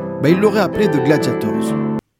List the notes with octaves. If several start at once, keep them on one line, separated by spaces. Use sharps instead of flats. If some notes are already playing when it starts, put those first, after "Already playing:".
Already playing: G2 C3 E3 B3
G2 E3 C4
G2 E3 A4
G4
F#4
E4
G2 E3 D4
E4
A3
C4
D2 D3 D4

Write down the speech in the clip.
bah, il l'aurait appelé The Gladiators.